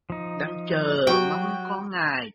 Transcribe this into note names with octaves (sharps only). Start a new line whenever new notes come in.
F3 D#4
F#3 F#4 G4 G5 C#6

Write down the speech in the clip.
Đang chờ mong có Ngài